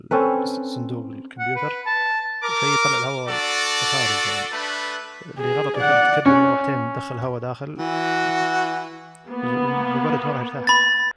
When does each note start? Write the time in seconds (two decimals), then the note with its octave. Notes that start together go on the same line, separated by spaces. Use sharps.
0.11 C4 C#4 A4 B4
1.39 F#5
1.55 B4
1.86 A5
2.43 A#4 D6
3.27 D4 F#4 A4 D5
4.52 A3 D4 B4
5.39 G#4
5.77 D5 F#5
6.26 C#4
7.78 E3 F#4
9.28 A#3 B3
10.67 B5 A6